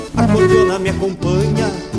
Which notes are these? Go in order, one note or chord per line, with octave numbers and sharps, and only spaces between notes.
A#3
G#3
F#4
F#4